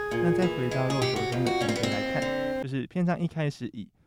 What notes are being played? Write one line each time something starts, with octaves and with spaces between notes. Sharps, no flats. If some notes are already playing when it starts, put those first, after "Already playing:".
Already playing: G#4
A#2
E3
G#3
G#4
C3 G4
F#4
F2
F#4
G3 C#4
C4
B3
C4
D#2
D3